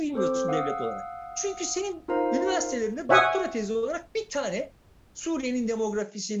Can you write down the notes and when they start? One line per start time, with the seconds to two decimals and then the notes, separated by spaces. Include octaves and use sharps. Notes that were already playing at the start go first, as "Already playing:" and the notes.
0.14 C4 A4 C5 D6
0.48 F5 F#5 D#6 E6
2.08 D#4 F4 A#4 C5 F5 A#5
3.09 C#5 E5 F#5 G#5 C#6 D#6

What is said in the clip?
bilmiyorsun devlet olarak. Çünkü senin üniversitelerinde doktora tezi olarak bir tane Suriye'nin demografisi